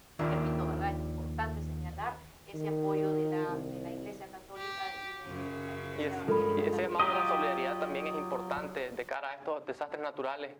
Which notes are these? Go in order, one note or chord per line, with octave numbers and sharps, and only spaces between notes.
D#2 D#3 F3 A#3 D4 E5
D#3
C2
G4
F#2 C#3
G2 G#3 F4 A4 A#4 B5
F#3 F4 G4 D#5